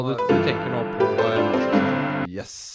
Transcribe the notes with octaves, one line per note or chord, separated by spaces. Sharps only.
B4
G1 G2 E3 F4 A4
G4 B4
A4 C5
D4 F4
C4
G1 G2 D3